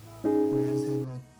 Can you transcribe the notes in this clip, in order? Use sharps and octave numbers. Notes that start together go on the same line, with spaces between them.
C#4 D#4 G#4